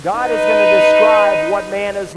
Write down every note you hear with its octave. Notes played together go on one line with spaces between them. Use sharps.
D#4 B4